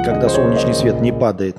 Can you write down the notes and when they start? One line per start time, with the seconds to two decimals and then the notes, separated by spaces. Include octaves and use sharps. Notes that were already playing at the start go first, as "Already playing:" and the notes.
Already playing: C#2 F3 F#5
0.11 C#3 D#5
0.27 C5
0.34 C#5
0.45 A#3
0.56 D#5
0.79 A#1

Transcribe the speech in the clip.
когда солнечный свет не падает